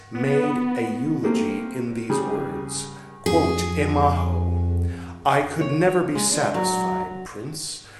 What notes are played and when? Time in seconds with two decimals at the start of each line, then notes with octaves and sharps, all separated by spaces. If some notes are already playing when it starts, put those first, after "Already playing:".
0.15 B3
1.23 A3 A#3 C4
2.09 C#3 G3 G#4
3.26 F2 G#4
5.61 C#5
6.15 G#3
6.32 D4
6.55 F#3